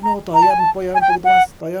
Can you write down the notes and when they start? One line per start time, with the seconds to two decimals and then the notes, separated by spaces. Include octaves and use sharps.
0.04 A#5
0.34 A#5
0.42 A5
0.51 G#5
0.59 A5
0.95 G#5
1.01 G5
1.10 G#5
1.24 F#5